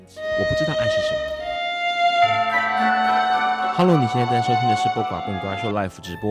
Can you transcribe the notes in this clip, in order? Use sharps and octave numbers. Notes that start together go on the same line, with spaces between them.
D#5
F5
F#5
F#5
F5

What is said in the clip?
《我不知道爱是什么》。Hello，你现在在收听的是播寡本瓜秀 Live 直播。